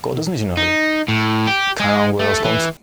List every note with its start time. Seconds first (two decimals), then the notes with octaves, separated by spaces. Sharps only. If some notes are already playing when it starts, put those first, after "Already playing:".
0.57 D#4
1.08 A2
1.47 G4
1.80 G#3
2.20 A3
2.45 E3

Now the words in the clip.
Gott ist nicht in der Hölle. Keine Ahnung, woher das kommt.